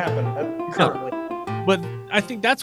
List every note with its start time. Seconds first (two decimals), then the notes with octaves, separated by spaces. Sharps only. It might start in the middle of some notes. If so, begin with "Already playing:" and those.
0.07 A#2 A4
0.25 G4
0.43 E4
0.59 F4
0.77 G4
0.95 G4
1.12 E4
1.31 F4
1.47 A2 G4
1.83 A#2
2.18 F3